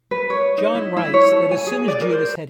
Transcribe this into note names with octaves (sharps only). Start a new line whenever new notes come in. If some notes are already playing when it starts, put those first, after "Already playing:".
B4
C#5
D#4
E4
E4
C#5
A4
G#5
G#4
D5
A#4
C5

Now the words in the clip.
John writes that as soon as Judas had